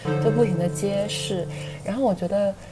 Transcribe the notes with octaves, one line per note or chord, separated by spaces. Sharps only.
D3 F3 F#3 D#4 A4 C5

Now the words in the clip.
就不停的揭示。然后我觉得